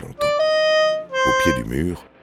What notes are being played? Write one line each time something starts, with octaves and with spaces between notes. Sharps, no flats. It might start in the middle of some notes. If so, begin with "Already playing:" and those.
D5
D#5
C5